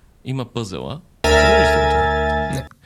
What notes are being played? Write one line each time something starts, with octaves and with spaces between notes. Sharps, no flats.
D2 A#4 E5 G#5 A6